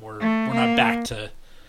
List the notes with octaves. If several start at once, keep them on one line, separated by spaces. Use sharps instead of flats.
A3
A#3